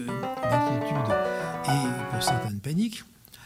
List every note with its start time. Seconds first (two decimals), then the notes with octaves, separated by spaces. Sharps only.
0.08 G3
0.23 C4
0.37 C4
0.43 D#5
0.52 D4 D5
0.66 A3
0.81 A3
0.95 G#2
1.10 F#3 D5
1.25 B3
1.40 E2
1.54 B3
1.68 C#3 F#5
1.84 F#3
1.99 C#3
2.13 F#3
2.27 E3 F#5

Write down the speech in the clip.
d'inquiétude et pour certaines paniques.